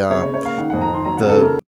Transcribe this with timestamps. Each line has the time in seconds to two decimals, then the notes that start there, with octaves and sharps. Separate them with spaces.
0.10 C#3 C#5
0.22 C#5
0.25 C#3
0.34 C#5
0.42 A#3 F5
0.58 D#3 F#5
0.70 F#5
0.74 F2
0.81 A#5
0.90 D#3 C6
1.05 F#3 A#5
1.17 F#5
1.21 C#3
1.29 A4
1.37 C#3 A#4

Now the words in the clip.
uh the